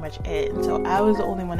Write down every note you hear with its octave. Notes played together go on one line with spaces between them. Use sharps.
G#4
G#3 C4 F#4
C#7
C5 A#5 C#6
F4 F5 A#6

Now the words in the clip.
much it. And so I was the only one